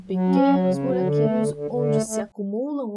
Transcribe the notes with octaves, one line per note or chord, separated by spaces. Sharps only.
F#3
C#4
F#3
C#3
F#3
D3
A3
D3
D3
D3
A3
A3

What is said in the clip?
pequenos buraquinhos onde se acumulam